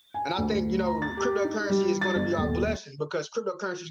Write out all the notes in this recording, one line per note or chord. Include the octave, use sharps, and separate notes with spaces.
G#5
D2
A#5
A6
G4
D#4
G3
A6
G1
D#1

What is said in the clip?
And I think, you know, cryptocurrency is going to be our blessing because cryptocurrency is